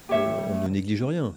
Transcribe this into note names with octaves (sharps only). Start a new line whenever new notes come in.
A#3 G4 C#5 E5
A3
G3
A3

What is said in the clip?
on ne néglige rien.